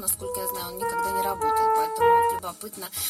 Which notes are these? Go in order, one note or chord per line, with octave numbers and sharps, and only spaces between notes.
B4
A#4
A4
A#4